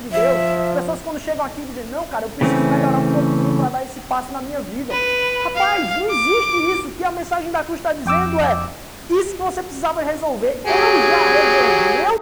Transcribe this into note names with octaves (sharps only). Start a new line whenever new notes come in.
F3 E5
C#3 E3 A3 C4 C#4
B4
F5
D6
F2 G5 D6 E6
F#3 G4 G#4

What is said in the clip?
de Deus. As pessoas quando chegam aqui dizem, não, cara, eu preciso melhorar um pouquinho para dar esse passo na minha vida. Rapaz, não existe isso. O que a mensagem da cruz está dizendo é, isso que você precisava resolver, eu já resolvi, eu